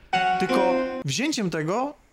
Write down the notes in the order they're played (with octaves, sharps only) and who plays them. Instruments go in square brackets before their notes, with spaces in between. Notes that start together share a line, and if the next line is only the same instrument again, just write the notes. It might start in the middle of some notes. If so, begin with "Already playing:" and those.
[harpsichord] F#3 C#4 [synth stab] F#5
[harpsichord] C4 [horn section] D#4 F4 C5